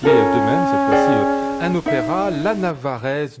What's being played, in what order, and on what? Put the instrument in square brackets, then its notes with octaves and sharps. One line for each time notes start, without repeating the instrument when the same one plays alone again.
[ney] C#4 [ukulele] F4 A4 A#4
[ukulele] G#4 D5 G5
D#4 E5